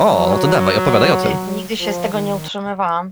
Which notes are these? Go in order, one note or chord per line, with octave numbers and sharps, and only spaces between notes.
F#3
F3
D#3